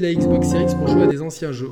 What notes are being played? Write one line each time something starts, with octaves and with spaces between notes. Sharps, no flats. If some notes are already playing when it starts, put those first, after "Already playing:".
F2 D3 F3
C5
A#2 G3 D4 F4 G#4